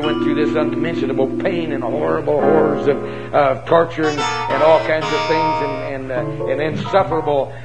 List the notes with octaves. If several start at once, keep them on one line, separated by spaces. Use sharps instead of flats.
B3 D4 E4 F4
G#3 B3 C#4 F4 G5
F#4
A#3 B3 A4
A2
D#3 G#3 A#3
D3 D#4 E4 A4 C#5 C6
F4 A4 A#4 C5 C#5
A2 D3 F#3 G#3
F5 A#5 B5 D#6 E6
C#2 C3
F#5 G5 A#5 C6